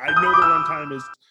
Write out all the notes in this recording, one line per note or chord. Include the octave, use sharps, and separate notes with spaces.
G6
D#6
B5
D6
E6